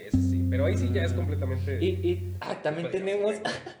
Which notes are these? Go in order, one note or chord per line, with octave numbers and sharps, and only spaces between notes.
F#2 C4